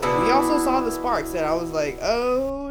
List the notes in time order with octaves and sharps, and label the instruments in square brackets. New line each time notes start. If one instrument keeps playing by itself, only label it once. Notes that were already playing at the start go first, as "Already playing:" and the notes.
[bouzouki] B2 E3 D4 E4